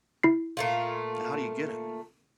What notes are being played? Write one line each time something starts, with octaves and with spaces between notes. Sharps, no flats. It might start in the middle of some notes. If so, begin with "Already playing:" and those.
E4 C7
A#2 A3 F4